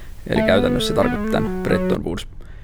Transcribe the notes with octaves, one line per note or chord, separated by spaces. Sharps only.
A3
B3
A3
B3
G#3
A3
F#3
F#3